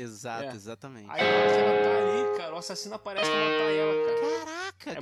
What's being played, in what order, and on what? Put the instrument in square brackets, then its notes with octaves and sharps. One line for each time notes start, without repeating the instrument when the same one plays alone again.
[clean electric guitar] G#4 C5 E5 F#5
[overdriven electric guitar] A#4 D#5